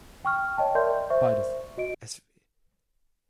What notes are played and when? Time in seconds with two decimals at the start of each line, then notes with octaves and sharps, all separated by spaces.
0.25 G5 C#6 F6
0.58 C#5 D#5 G5 A5
0.75 A#4 D5 E5 C6 G6
1.10 C5 E5 C#6
1.77 F#4 D#5 D7